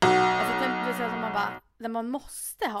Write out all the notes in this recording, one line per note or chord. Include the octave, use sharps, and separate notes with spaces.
B1 F#4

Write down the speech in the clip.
Ja för att den, det är så här när man bara, när man måste ha